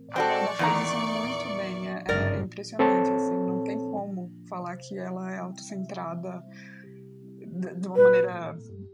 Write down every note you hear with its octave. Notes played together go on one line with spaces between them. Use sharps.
C4 F#4 A4 D5 C#6
E2 D#3 A#5
G1 G#2 C#3 A#4 D5
C4 A4 C#5 A5
B4